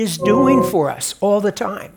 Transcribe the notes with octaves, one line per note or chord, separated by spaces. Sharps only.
E2 B2 F#3 C5